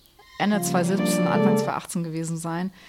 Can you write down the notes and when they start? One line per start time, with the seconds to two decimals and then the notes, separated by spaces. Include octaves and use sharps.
0.15 C6 A#6
0.53 C#3 F3 G3 A#3 F4
0.97 D4 D5
1.34 G#3 A4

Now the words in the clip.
Ende 2017, Anfang 2018 gewesen sein,